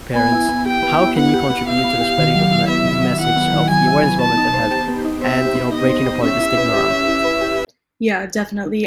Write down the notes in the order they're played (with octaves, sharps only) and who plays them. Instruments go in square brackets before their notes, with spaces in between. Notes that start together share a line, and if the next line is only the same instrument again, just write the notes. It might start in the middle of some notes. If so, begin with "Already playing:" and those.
[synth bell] B3 [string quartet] G#5
[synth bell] E4
B3
[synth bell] G4 [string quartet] G5
[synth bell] B3
E4
[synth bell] B3 [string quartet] F#5
[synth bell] G4
B3
[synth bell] E4 [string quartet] F5
[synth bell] B3
G4
D#3
F#3
E4
[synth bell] B3 [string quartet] E5
[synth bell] D#3
F#3
[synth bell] E4 [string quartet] F#5
[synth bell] B3
D#3
[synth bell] F#3 [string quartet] G#5
[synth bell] E4
B3
[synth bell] B3 [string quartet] A5
[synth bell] D#4
C5
G4
B3
D#4
[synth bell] C5 [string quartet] E5
[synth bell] G4
B3
[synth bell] D#4 [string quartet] D#5
[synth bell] C5
G4
[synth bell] C#4 [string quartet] E5
[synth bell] E4
B4
G4
C#4
E4
B4
G4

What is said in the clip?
parents how can you contribute to the spreading of me- the message of the awareness about mental health and you know breaking apart the stigma around it yeah, definitely.